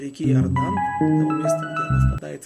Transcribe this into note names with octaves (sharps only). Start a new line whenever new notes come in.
C3
F#2
B5
G#5
D#3
E6
E5
F#6
E6
C2